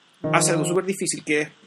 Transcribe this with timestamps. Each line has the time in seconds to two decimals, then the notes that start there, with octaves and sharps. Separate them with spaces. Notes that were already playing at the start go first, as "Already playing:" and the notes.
0.23 D#3 F3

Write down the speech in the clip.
hace algo súper difícil que es